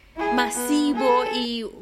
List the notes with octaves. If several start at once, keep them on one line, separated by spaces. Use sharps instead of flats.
E4 G#4
B3
G#4 A4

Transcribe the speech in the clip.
masivo y